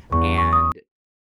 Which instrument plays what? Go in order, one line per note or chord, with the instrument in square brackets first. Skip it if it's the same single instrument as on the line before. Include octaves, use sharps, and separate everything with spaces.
[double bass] E2 [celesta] C#6
[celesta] C#6
D#6